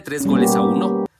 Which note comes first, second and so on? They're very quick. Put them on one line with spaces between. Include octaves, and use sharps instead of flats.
C#4 G3 B3 A#3 G4